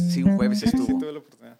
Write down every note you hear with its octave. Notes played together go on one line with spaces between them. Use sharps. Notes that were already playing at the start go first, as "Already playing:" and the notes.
Already playing: F3
G3
G#3
A#3
C4
C4